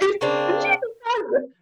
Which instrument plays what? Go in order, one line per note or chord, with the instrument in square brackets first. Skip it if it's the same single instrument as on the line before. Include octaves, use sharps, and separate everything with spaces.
[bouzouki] C#3 A#3 C4 D4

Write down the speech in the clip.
dia em casa.